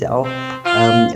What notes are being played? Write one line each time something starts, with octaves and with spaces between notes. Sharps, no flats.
C4
F4